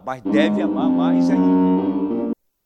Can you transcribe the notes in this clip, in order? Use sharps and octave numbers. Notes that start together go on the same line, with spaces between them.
G2
G#2
G2
F2
F#2
G2
A#2